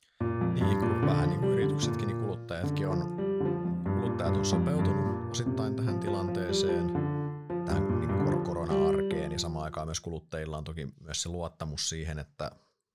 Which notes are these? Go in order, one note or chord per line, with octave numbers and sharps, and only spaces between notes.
A#2
F2
G2
A#2
D3
F3
G3
D3
A#2
D3
F3
G3
D3
F3
F2
G2
A#2
G2
F2
G2
A#2
C3
F3
F3
F3
G3
F3
D3
F3
G2
A#2
G2
D3
F3
G3
F3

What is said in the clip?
Niin, vähän niin kuin yrityksetkin, niin kuluttajatkin on, kuluttajat on sopeutunut osittain tähän tilanteeseen, tähän niin korona-arkeen ja samaan aikaan myös kuluttajilla on toki myös se luottamus siihen, että